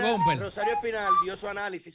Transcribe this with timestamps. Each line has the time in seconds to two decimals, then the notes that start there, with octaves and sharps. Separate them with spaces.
0.12 G#5
0.17 A#5
0.62 G#5
1.05 D6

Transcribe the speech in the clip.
Espinal- bumper. Rosario Espinal dio su análisis